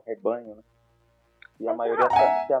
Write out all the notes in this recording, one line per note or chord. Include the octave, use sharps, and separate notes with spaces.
E5 F#5 G#5 A#5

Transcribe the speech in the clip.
rebanho, né? E a maioria, tá, se a